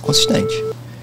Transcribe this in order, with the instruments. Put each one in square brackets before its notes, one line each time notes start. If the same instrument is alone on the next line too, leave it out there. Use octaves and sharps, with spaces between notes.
[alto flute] A4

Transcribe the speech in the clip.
consistente.